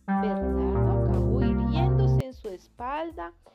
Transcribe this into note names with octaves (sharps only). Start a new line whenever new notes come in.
G3
C2
A#2
C2
A#3
C3